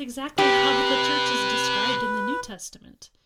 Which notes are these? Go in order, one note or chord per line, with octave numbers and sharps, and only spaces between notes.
C3 G4 B4